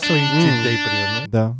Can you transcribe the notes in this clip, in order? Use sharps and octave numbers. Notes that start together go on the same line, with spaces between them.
D4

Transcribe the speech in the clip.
съм един cheat day, примерно. Да,